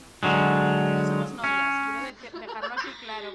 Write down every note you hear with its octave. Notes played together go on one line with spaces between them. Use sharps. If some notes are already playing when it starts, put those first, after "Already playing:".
D3 F#3 G#3
C#4